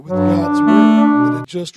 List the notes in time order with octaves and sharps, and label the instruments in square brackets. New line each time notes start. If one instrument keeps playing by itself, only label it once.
[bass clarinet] G2 [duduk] F#3
[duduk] D4
[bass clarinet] A3
[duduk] D4
[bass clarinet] B2